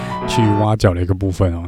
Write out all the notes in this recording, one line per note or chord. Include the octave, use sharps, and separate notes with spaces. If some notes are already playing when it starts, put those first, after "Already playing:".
Already playing: B1
B5
B2 A3
A5
A5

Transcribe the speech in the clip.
去挖角的一个部分哦。